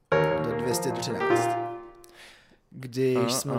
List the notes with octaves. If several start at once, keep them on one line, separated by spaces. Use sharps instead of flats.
D#2 A#4 C#5
D#2
A#3
F3
A#2
A#3
G4
A#2 F4